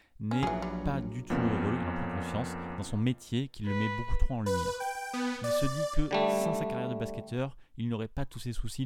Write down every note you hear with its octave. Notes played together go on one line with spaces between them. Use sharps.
C#4
A#1 E3 F#3 G#4
G3
F2 A#2 B3 C#4
B4
B4
G5
B3
D5
D3 G3 A3